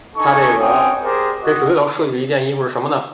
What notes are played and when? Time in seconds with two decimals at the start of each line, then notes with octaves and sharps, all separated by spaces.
0.17 D4 D#4 A4 G#5 C#6
0.60 C4 C#4 F#4 G5 G#5 D#6
1.03 G4 G#4 A#4 C5 D5
1.42 F#4 D#5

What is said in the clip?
他这个给死对头设计的一件衣服是什么呢？